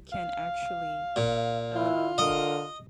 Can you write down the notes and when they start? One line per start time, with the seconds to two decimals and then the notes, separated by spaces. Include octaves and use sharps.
0.12 F5
1.16 A#2
1.76 E4 F4
2.18 D3 A#4 D#5